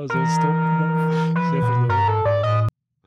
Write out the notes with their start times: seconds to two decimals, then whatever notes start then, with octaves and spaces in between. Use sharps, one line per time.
0.10 E3 A#4
1.35 F3 B4
1.49 E3
1.62 A#2
1.76 B2
1.89 G2 A#4
2.07 G#2 A4
2.25 G#2 D5
2.43 A2 D#5